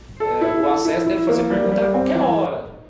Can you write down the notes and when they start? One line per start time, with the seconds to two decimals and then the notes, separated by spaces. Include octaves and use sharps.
0.20 A4
0.41 E4
0.63 A4
0.85 E4
1.06 E4
1.29 A#3
1.50 G3
1.72 G3
1.93 C4
2.15 E3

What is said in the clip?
É, o acesso dele fazer pergunta era qualquer hora.